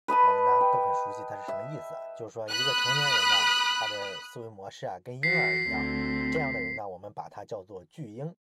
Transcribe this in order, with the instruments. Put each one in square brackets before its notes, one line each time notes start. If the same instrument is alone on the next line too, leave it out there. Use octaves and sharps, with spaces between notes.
[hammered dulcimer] B4 D#5 A5 B5
G5
E5
[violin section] B5 D#6 F#6
[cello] E3 F#4 [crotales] B6 C7
[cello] D2 C4